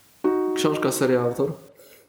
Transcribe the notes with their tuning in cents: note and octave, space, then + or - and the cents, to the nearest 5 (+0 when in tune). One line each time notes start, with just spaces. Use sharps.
D#4 +5 F#4 +0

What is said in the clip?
Książka, seria, autor?